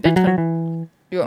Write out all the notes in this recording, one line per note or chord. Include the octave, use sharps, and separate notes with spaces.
E3
F#3
F#3
E3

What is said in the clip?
Bild drin. Ja.